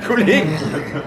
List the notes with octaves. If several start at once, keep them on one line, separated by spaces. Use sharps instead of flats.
G3
G3
D#3